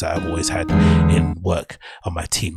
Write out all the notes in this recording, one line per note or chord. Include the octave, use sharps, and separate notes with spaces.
D#4
E2 D3 G#3